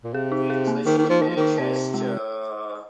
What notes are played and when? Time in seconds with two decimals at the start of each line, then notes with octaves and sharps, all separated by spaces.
0.04 A#2
0.13 C3 G#4
0.32 D#4
0.50 G#4
0.67 A#3
0.86 D#3 D#4
0.98 D#3
1.04 D#4
1.10 F3
1.22 D#3 C5
1.29 F3
1.37 D#3 D#4
1.58 C3 C5
1.76 C5
1.94 G#3